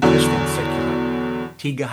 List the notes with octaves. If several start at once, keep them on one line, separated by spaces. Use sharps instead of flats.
E2 B2 D3 F#3